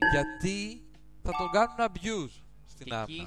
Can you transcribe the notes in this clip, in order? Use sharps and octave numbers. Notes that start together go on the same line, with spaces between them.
D#4 G6
F#5 A5 D6